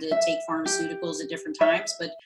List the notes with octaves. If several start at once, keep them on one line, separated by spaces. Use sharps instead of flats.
E5
G4
E5